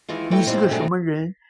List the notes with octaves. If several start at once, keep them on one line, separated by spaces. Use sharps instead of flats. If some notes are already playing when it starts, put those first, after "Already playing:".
D#3 E3 G#3 F4
E3 F#3 A3 E4 G5
A#2 G3 C4 D#4
B2 F#3 A3 D4 G#4